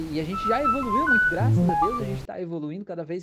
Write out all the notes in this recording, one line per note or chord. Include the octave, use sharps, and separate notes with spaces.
E6
E6
C6
F#6
A2
F3
G#5
D6
C3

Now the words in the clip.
E a gente já evoluiu muito, graças a Deus a gente está evoluindo cada vez